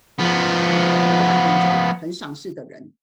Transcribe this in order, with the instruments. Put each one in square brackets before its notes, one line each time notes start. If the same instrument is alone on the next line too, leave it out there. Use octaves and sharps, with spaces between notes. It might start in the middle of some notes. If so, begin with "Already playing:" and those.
[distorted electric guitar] F3 B3